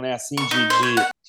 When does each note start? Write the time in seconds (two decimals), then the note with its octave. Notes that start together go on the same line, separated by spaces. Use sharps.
0.37 C#6
0.51 D#4
0.70 C5
0.83 C#5
0.97 F#5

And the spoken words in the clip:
né? Assim, de. de...